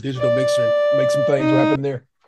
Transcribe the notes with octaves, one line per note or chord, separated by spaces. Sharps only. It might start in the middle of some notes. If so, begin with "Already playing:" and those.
D5
D#4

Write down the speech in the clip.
digital mixer and make some things happen there.